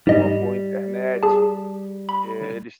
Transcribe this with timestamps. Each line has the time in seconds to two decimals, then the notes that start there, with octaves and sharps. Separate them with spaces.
0.07 G#2 G3 D#5
1.23 G#4 A5
2.09 B5